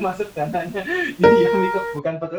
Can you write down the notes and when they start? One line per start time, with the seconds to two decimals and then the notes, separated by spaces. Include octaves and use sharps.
1.24 A#4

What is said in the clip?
masuk dananya. Iya itu bukan